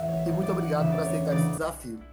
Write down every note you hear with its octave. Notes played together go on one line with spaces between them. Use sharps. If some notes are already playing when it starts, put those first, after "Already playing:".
Already playing: A1 G#2 E3 E5 F#5
C#5
A1 G#2 E3 C#5
D5
F#5
D2 C#3 E3 E5
D5
C#5
D2 C#3 E3 D5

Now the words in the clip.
e muito obrigado por aceitar esse desafio.